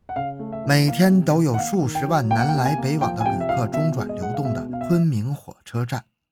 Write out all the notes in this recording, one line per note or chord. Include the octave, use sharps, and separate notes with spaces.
F#5
C#3 F5
A3
E5
E3
A#3 F5
C3
D#3
F#5
A#3 F5
D#3
G5
F#3
A#3 G5
F#5
G5
C3
G#5
A#3
F3 G5
G#5
C3 G5
E5
F3 F5
B2 E5
G#3
D#5
G#3 F#5
F5
B2 E5
B2 F5
E5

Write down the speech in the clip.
每天都有数十万南来北往的旅客中转流动的昆明火车站，